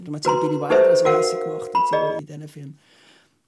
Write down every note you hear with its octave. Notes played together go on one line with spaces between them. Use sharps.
F#4 B4 A#5 C6
D#4 G4 A4 B4 C5 E5
F#4 A#4 F5 F#5
B5
G#4 D5 D#5